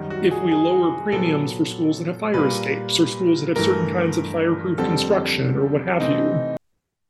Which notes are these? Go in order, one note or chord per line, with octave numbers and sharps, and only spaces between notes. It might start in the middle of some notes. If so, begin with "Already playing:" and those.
Already playing: F#2 D#3 G3
F#4
G#4
G#4
A#2 F#3 B3 A4
A#2 G3 A#3 B4
G2 E3 A3 A#4
F2 D3 G3 C4 A4
C3 E3 A3 C4 D#4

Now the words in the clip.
if we lower premiums for schools that have fire escapes or schools that have certain kinds of fireproof construction or what have you.